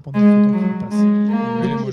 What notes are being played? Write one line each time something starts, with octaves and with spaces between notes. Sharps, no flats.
G#3
F#3
G#3
A#3